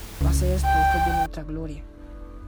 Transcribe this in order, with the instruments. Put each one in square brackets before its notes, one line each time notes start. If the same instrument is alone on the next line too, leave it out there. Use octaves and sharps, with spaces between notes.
[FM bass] C#2
[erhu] G5